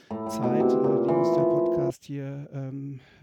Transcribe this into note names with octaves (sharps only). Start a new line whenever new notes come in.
A2
A2
B2
C3
A#2
E3
F3